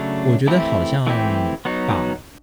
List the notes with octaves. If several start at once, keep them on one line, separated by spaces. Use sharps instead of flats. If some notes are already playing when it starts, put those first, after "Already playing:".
Already playing: C#3 F#3 A3 D4
E3 A3 C4 E4 G4
E3 A3 C4 E4 G4
F#3 B3 D#4 F#4